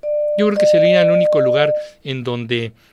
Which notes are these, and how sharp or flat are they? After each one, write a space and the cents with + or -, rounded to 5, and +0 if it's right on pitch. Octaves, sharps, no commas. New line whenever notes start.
D5 +20
D5 +45